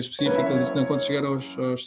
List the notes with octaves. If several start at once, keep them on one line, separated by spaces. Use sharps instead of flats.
C#5
F#2 E3 A#3 B4
E5
C#5
C#5
C#5
C#5